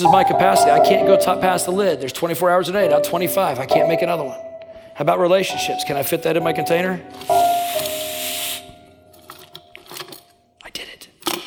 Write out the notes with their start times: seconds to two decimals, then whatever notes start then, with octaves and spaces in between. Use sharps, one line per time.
0.05 G#5
0.11 G5
0.33 F5
0.56 F5
0.78 E5
1.00 D5
2.81 D5
3.71 E5
5.50 F#5
6.40 F#5
7.29 F5
7.74 D#5